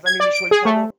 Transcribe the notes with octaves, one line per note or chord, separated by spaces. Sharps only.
G#6
D5
D7
G#4
A3